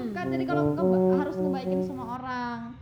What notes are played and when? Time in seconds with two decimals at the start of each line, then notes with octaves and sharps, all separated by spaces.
0.22 C3
0.50 D3
0.79 F#3
1.35 F#3
1.64 F#3